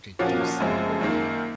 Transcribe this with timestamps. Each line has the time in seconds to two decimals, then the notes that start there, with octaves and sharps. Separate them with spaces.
0.19 A#2 F3 A#3 C#4 F#4
0.60 F#2 C#3 F3 G#3 C4
1.01 F#2 D#3 A#3